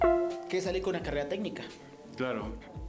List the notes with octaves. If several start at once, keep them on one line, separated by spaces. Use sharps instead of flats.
F4 E5